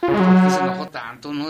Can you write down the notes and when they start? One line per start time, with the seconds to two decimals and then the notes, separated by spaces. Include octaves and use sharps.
0.03 F4
0.08 C#3
0.14 G#3
0.20 F#3